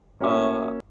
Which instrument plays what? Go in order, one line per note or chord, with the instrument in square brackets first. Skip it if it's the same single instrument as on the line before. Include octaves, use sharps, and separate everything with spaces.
[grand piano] A#3 C#4 F#4 C#5 E5